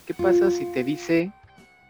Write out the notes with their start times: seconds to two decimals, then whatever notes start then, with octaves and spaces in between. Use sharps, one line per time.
0.19 F4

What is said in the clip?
¿Qué pasa si te dice,